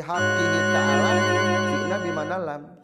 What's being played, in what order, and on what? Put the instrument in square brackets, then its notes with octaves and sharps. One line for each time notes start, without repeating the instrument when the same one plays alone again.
[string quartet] G#2 G#3 F#4 C#5 C6 F#6